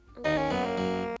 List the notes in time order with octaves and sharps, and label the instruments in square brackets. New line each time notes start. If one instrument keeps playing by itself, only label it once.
[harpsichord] D#2 D#3 [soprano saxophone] D#4
[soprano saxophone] C#4
[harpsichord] F#2 F#3 [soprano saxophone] B3
[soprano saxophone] A#3
[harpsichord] F#2 F#3